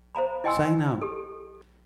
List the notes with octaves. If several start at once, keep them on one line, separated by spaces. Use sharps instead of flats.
C5 F5 A#5 B5
E4 D#5 G5 G#5 C6 E6
G4 A4